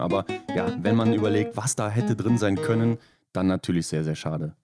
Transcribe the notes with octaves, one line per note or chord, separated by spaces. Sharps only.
F4
F#4
C#4
A#3
B3
A#3
B3
A#3
G#3
A#3
G#3
F#3
D#3